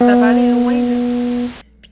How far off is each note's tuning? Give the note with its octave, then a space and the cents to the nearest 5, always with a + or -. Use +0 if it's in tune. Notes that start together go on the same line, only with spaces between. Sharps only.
B3 -25